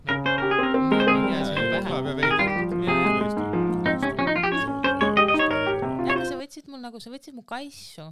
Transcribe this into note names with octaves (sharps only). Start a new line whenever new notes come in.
C#3 A#4
C#4 C5
G4 A#4
G#4
C4 A#4
C4
G#3 A#4
C5
C4 G#4
A#4
G3
G3
A#2 C5
G3
C3
C3
D#3 A#4
G#4
G3 F4
G4
F3
F3
C3 G#4
G#3
G#3
G#2
F3
G#2
C4 D#4
C3 C#4
F3 C#4
D#4
F3 F4
G4
C#4 C#5
C#4
C#4 C5
G#3 C#5
G4 D#5
D#5
D#4
C#5
A#4 C#5
G4
C3
F4
C#5
F4 C5